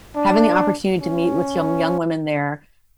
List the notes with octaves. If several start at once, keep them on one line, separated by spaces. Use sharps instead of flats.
D4
C#4